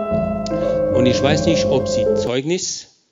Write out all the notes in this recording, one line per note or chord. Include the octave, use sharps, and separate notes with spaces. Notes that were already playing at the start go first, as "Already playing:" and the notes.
Already playing: G#3 E5
G#1
D#3 C5
C#5
C5
C#5
G2 C5
C#5
C5
G#1 C#5
C5
C#5
C5
G#3 C#5
C5
G#3 A4